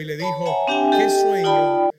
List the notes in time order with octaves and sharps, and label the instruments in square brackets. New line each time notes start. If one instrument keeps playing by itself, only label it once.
[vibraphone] C#5 A5 B5
C#5 E5 F#5 G#5 A#5
C4 D4 G4 E5 G5 G#5
G4 A4 D#5 G5
D#4 F4 D5 G5 A5 B5